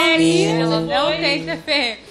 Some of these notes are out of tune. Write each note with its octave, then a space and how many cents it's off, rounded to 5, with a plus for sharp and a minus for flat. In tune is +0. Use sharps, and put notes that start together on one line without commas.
E3 -15
E3 -30